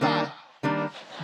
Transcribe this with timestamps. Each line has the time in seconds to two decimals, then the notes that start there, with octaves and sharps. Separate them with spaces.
0.01 D#3 G3 A#3 D4
0.63 D#3 G3 A#3 D4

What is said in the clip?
buy? A